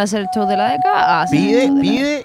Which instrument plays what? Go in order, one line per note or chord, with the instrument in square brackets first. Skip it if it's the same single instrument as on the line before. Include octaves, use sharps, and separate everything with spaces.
[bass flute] F#5
C#4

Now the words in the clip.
a hacer el show de la década. el pide, la pide